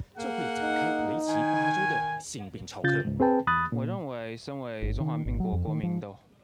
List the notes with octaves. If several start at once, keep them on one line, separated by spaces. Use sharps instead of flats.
A#3 G#4 F#5
D#4
D#3 G#5
C#3 F4 G6 A6
C#2 G#2
C4 G#4 B4 G5 A5
E2 B5 D#6 F#6 A6
A#2
G1
D#3
G#1
F#3
F2
D#3
F3